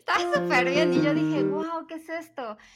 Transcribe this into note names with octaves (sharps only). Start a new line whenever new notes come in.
F4
F3
F3
F3
D#3
D#3
G3